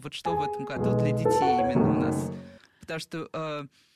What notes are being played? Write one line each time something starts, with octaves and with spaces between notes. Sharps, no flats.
G#4 G#5
B1 B2 G#3
A4 A5
F#4 F#5
C#5
F#1 F#2 D#3 A3